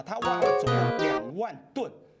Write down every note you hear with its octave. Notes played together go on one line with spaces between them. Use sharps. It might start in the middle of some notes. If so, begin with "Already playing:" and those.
F3 C#5 F#5 A#5 D#6
F#4 G#4 C5 C#5 D6
B2 A#3 B4 D#5
D#4 G4